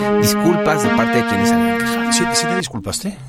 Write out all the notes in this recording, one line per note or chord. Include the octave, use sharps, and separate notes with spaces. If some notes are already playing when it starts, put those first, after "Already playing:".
Already playing: G#3
A#3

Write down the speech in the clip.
disculpas de parte de quienes habían quejado. ¿Sí, sí te disculpaste?